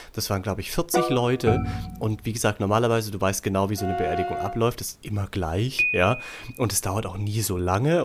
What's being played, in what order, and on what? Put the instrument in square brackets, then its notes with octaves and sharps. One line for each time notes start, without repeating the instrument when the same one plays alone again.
[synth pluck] F4 B4 D#5 F#5 D6
A1 F#2 A#3 F#5 E6 D7
[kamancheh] F#4 F5
[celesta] D#7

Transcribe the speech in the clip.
Das waren, glaube ich, 40 Leute. Und wie gesagt, normalerweise, du weißt genau, wie so eine Beerdigung abläuft. Das ist immer gleich, ja. Und es dauert auch nie so lange.